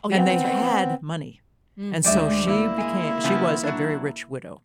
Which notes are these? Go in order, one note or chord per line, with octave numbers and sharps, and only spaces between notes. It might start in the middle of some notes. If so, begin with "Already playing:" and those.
B3 C4
D2 G3 G#3 D5 E5
A#3 E4
G#3
C#3 F3 B3
F#3 D4